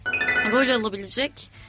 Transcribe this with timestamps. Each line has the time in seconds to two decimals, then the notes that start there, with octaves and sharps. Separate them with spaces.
0.06 F#6
0.13 D#7
0.21 A6
0.28 B6
0.36 F#6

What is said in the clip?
rol alabilecek